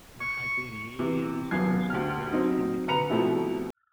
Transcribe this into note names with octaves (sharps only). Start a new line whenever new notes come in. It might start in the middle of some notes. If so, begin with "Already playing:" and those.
C#6
C3 E3
D#1 F#2 B3 G#6 C7
D2 G4 F6
F#3 C4 D#4
D3 B4 A#5 C#7 F7
B2 F3 A3 C4 E4 G4